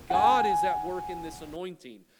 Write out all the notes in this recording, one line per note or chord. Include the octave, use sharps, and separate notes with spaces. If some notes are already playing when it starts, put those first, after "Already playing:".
F#5 G#5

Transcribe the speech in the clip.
God is at work in this anointing.